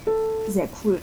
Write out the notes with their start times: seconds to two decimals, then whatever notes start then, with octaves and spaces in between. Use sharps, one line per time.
0.07 A4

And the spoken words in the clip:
sehr cool.